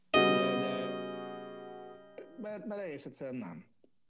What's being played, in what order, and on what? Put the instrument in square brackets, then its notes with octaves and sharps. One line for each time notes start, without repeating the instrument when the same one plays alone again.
[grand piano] C#3 G3 [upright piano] B3 F#4 G#4 [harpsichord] D#5